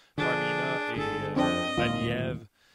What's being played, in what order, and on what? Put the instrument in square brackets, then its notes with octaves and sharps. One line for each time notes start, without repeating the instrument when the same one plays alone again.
[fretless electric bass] D3 F3 [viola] D4 G#4
[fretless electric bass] G1 D3 [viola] G#4 A4
[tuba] F2 [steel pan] C4 D4 [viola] D#5
[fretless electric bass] D1 G#1 D#2 [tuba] A#2 [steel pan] F4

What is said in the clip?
Tarmina et Valiev.